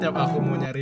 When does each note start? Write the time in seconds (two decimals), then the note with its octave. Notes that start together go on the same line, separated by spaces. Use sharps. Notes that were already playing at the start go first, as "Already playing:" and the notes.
Already playing: B1
0.15 E3 F#5
0.37 C2